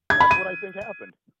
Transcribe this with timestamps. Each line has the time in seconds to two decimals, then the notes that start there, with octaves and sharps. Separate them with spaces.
0.10 G#6
0.20 B5
0.31 D#7